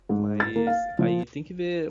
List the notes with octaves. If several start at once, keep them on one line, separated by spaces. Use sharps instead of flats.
G#2
A6
A#3
F5
F3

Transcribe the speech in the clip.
Mas aí tem que ver.